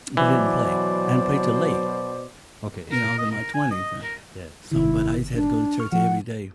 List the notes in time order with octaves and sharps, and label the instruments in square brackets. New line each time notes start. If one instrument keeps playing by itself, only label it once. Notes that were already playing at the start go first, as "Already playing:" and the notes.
[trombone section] B2 C5 [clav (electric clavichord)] E3 [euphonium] F#3 [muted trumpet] D5
[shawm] A#4
D#5
A#4
G#5
D#5
A#4
[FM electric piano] G1 C3 D#3 [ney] E4
[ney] D4
[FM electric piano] C#6 F6
[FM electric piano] F3 [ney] F#5